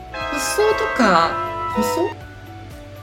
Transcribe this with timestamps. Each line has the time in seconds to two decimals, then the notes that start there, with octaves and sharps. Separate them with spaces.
0.14 D#4 C5 E5 G#5
0.59 C#5 E5
0.99 F4
1.31 B5
1.75 D#4 B4 A#5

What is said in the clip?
舗装とか舗装？